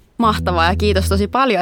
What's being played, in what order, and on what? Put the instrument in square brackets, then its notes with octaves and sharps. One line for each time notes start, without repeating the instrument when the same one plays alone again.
[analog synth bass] E2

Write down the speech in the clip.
Mahtavaa ja kiitos tosi paljon,